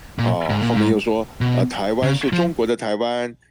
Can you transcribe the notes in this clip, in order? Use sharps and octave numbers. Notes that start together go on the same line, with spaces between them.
A#2
G#2
A#2
G#2
B2
C#3
F3